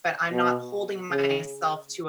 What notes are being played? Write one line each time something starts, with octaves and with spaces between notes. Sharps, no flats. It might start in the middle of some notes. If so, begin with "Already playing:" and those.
B2
C#3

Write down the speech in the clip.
but I'm not holding myself to